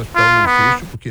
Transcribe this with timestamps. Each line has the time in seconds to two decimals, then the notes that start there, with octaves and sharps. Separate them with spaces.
0.16 F4
0.46 B3